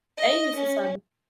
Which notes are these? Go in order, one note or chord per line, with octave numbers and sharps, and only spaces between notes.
D#5
C#4